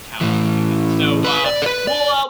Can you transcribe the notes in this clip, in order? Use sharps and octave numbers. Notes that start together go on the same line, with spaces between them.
A2 E3
B4
D5
A4
B4
D5